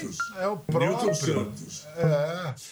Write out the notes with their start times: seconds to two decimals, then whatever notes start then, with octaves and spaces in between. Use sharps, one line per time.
0.20 F6
0.69 D#3
1.08 D#5
1.37 G#3
2.03 D#3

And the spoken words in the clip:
Santos. É o próprio. Newton Santos. É.